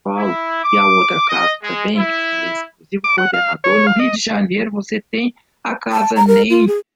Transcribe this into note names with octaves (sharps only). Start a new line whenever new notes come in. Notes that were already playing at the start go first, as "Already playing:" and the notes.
E4
D6
D#5
G#3
E4
D6
F#5
F5
C#5
F5
D#5
A5
A#5
A#4
F4
G#4